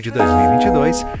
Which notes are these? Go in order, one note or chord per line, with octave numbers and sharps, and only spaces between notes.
B3 D#4 G#4 F5